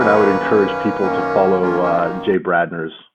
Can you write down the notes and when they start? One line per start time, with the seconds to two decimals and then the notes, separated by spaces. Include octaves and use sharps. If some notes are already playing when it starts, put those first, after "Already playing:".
Already playing: F#2 D#3 A#3 C#4 B4
0.40 F#2 D#3 A#3 C#4
1.01 F#2 D#3 A#3 C#4
1.62 F#2 D#3 A#3 C#4 F4
1.82 C#4
1.93 F4
2.03 D#4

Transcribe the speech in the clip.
And I would encourage people to follow uh, Jay Bradner's